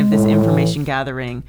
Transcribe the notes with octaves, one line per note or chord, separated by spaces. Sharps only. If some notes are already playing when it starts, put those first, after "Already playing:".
Already playing: G#3
A2
E3